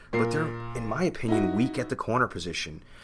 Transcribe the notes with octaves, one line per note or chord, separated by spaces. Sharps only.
A#2 A#4 C7
D#4 E4 F#4